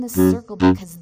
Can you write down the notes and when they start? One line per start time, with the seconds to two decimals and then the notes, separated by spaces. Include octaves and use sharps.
0.17 F#2
0.62 F#2